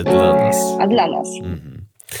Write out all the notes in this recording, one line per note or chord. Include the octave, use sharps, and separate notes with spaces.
F#3 A3 C#4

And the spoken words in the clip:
Ale dla nas. A dla nas. Mhm.